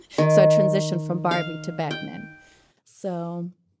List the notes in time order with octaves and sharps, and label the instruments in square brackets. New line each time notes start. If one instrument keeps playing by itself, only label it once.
[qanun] D#3
F5
G5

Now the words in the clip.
so I transitioned from Barbie to Batman. So